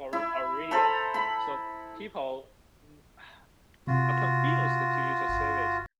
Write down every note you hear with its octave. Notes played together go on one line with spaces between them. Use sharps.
E4
A4 C5 A#5 B5
B5
C3 F4 F#4
G1